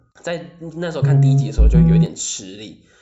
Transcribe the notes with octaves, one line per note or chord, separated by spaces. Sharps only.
C#3
A1
E3